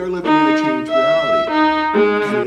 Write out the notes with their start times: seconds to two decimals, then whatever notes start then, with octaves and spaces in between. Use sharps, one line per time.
0.24 D#4
0.89 E5
1.52 D#4
1.94 G#3